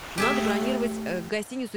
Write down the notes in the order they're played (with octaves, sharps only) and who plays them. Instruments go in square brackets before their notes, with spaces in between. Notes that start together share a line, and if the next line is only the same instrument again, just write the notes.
[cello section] A3 [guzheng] G4 G#4 E5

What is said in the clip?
надо бронировать э, гостиницу